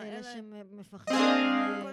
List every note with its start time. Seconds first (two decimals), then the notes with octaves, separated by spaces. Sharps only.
1.07 D#5
1.10 C4
1.13 G#4
1.16 F5
1.19 D4